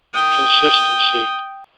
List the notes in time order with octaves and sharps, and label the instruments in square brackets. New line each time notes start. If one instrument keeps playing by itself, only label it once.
[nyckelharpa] G5 D#6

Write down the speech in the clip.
consistency.